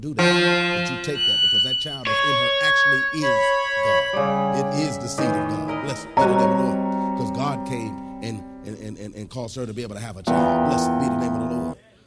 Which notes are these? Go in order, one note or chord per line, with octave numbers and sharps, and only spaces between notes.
F3
F#6
C#5
C#5 B5
C#3 G3
E5
A2 D#3 E3
E4 A#4 D#5
G3 C4 F#4 C#5 D#5 A#5
E2 A#2 B3 G5